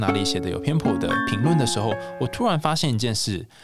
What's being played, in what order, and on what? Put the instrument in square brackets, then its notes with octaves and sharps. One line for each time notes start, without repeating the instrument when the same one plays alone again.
[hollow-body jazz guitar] C#4 A4 F#5
A#3 C#4
[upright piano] C#6 G6 A6
F3 G#5
[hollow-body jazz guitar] C#5